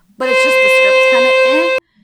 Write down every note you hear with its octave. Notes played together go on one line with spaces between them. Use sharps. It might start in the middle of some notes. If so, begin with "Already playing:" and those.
C5